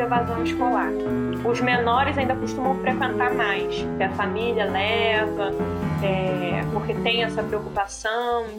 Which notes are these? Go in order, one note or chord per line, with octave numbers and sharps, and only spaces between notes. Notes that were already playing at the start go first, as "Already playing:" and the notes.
Already playing: C3
F2
E4
C4
G#3
B2
F3
C3
F2
F#1
A2
A3
F#3
A2
G#3
F3
C#3
E2
F#2
F#3
C#3
F#2
G#3
E3
C#3
F2
D#2
F#3
D3
D#2
A3
F#3
D3
D2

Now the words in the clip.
evasão escolar. Os menores ainda costumam frequentar mais, porque a família leva, é, porque tem essa preocupação